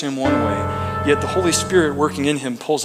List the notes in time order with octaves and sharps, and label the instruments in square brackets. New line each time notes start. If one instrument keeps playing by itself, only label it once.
[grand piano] F1 C5 [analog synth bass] F#2 [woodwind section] G#3 A4 [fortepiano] D4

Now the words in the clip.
him one way, yet the Holy Spirit working in him pulls